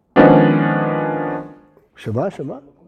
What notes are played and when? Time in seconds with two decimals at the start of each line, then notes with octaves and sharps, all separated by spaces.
0.16 D#3 F3 G#3 B3 C#4 D4